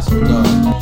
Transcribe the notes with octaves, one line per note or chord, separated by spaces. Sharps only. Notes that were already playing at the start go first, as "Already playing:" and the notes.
A3
C#3 A#3
F#3
C#3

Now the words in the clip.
son homme.